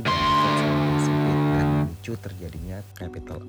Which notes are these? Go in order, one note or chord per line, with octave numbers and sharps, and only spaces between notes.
D2 C6